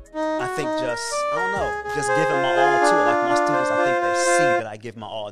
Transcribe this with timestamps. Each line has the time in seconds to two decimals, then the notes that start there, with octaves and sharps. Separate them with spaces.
0.15 D#4
0.39 F#4
0.63 D#4
0.88 A#4
1.12 D5
1.36 A#4
1.60 G#4
1.84 G#4
2.08 C5
2.32 F4
2.56 G#4
2.81 D4
3.06 F4
3.29 D4
3.53 C5
3.77 F4
4.02 C5
4.26 F4